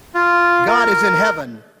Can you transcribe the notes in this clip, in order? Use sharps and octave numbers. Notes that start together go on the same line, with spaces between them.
F4
A#4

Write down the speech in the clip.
God is in heaven